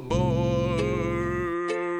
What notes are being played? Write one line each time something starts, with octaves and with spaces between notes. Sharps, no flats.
C2 A2